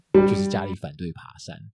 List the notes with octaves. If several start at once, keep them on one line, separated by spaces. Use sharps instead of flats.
G3